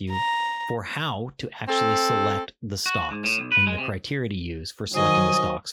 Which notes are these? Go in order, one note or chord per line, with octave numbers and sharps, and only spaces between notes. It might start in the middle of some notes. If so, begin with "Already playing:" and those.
A#5
C4 A4
F#4
G#2
A2
B1
B4
G#3
C3
D#3 F#3 C5 D#5 G#5 C#6 D#6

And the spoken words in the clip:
you for how to actually select the stocks and the criteria to use for selecting the stocks